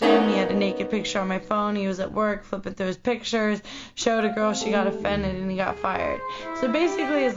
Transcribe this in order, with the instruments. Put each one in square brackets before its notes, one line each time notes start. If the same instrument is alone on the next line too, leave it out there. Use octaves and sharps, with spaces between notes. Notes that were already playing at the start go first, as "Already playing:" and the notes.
[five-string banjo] B3 C#4 D#4 A#4
[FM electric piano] F5
C4
G#3 A3 G4 A4
D2 D#3
[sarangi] G#4
C5
E4
G4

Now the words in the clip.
him. He had a naked picture on my phone. He was at work flipping through his pictures. Showed a girl. She got offended and he got fired. So basically, his